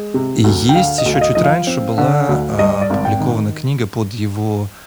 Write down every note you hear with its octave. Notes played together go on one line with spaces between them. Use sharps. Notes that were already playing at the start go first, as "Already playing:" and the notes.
Already playing: G#3
C3
D2
G5
D3 F5
D#5
D2
F5
D#5
F3 D#5
F5
C4
D3
D2
G2 D#5
D5
G#1
G5
D#3